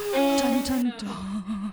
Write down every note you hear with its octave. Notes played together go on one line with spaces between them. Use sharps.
C#4